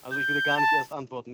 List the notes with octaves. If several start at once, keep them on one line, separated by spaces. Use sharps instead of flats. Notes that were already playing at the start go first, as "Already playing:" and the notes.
G6
A5